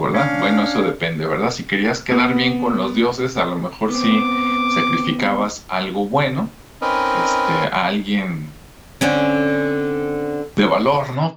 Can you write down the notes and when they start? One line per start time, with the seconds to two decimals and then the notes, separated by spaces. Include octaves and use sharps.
0.14 C#4 D4 F5
2.12 B3
3.90 B3 C4 D6
6.82 C4 C#4 D#4 A#4 B4 D#5
9.01 D3 C4 C#4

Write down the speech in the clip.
verdad? Bueno, eso depende, ¿verdad? Si querías quedar bien con los dioses, a lo mejor sí sacrificabas algo bueno, este, a alguien de valor, ¿no?